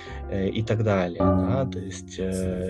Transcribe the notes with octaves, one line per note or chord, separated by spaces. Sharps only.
F#2 D5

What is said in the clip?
э, и так далее. Да? То есть